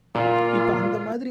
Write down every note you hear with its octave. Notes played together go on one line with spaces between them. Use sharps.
A#2 F4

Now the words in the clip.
இப்போ அந்த மாதிரி